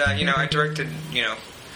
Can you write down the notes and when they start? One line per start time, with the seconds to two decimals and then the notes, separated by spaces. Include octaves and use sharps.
0.06 G2
0.21 F3
0.36 D#3
0.51 D#3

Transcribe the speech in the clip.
Uh, you know, I directed. You know,